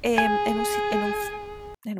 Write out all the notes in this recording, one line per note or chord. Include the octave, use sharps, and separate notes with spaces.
G#4 G#5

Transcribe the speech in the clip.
em, en, un, en, un, en